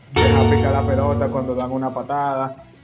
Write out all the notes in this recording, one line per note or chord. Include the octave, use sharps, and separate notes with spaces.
E2 G#2 A#3 F#4 A4 A#4 F#5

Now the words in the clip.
dejar picar la pelota cuando dan una patada,